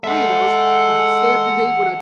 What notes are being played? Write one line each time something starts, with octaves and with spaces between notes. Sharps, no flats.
G#3 A4 E5 F#5